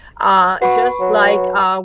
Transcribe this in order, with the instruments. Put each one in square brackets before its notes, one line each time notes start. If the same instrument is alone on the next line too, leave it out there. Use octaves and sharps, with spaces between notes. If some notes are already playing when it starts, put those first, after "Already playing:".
[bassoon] F#4 [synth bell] B4 B5 C#6
[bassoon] F#3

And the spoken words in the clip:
uh just like uh